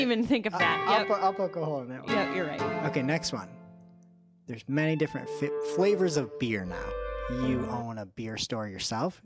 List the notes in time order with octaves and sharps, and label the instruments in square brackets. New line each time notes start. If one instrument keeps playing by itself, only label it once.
[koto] G4 C#5
C#4 C#5 E5 F5
F3 A3 F4
[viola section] A5
D3
[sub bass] G1 [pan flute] B4 [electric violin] C5 D5
[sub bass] F#2 [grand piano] A3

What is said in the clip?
even think of that. I'll, Yep. put, I'll poke a hole in that one. Yep, you're right. Okay, next one. There's many different fi- flavors of beer now. You own a beer store yourself.